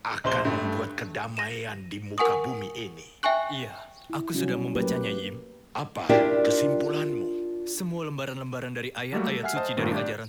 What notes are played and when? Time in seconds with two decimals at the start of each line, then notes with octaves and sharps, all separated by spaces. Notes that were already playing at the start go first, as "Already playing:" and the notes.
0.24 A#1 C5 G7
0.45 G2 A3
1.37 A#6 D#7 E7
2.18 A#4 F#5 G#5 C#6 D#6
3.23 E5 G5 G#5 C#6 F#6
4.10 E4
4.34 C3 F#3 G3 C#4 F#4
4.75 F#3 A3 A#3 G4 A#4 B4
6.09 D4 E4 F4 G4 A#4 D5
9.12 F#3 G3 A3 A#3 F#4
9.28 A4
9.43 E5 F#5 G#5 F6 C7
9.56 C5 D#5 A5 D#6
9.77 G2 A#2 D#3 A3 C4
9.92 D4 G4 D5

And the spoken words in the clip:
akan membuat kedamaian di muka bumi ini. Iya, aku sudah membacanya, Yim. Apa kesimpulanmu? Semua lembaran-lembaran dari ayat-ayat suci dari ajaran